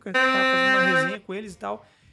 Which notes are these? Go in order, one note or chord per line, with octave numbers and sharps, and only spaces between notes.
C4